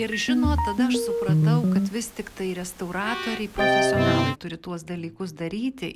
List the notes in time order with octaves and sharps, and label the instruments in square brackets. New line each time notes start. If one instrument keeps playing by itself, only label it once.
[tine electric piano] A#6
B3
D#2
A#5
B3
A#4
A#4
D#3
D#3
F#3
G3
[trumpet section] F#4 G4
[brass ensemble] C3 [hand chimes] G4 D#5 A6 [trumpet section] G5
[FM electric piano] G2 C3 B3 [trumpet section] C4 [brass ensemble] E4